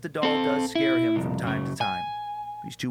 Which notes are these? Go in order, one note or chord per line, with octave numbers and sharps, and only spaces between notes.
C4 A4
E4
C2 F2
F#2 C#3
G#5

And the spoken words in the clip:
the doll does scare him from time to time. He's too